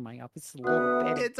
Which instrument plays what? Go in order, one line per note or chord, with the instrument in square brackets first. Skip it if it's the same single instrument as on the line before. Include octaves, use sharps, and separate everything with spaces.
[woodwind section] D2 B3 D#6 [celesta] F#4 F#6 [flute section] B4 E5 F#5